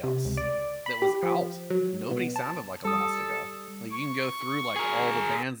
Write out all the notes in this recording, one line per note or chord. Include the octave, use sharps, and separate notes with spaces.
C3
C#2
D5
B5
G4
F3
F#3
B2
A5
G3 A4 D#6
C#6
G#4 A#4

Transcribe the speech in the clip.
else that was out. Nobody sounded like Elastica. Like you can go through like all the bands